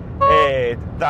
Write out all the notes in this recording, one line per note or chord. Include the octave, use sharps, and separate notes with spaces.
C#5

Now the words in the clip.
eh,